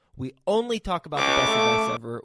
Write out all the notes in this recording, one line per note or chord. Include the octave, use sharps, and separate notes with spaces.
C#2 C#6 D6
A3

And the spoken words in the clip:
We only talk about the best advice ever.